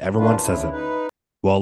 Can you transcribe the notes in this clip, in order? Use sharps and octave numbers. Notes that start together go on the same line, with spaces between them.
A#3 C#4 D4 F4 B4
D2 C#3 E4
D#4 B4